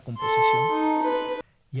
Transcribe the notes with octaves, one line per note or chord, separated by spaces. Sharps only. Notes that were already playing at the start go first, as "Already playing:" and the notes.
A4 C6
D#4
B4